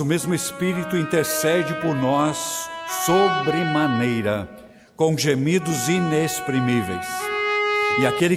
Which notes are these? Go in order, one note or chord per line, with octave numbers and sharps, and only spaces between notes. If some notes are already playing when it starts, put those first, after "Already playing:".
C#4
D#4
D#4
E4
F#4
F#4
F#4
G#4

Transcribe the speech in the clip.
o mesmo Espírito intercede por nós sobremaneira, com gemidos inexprimíveis. E aquele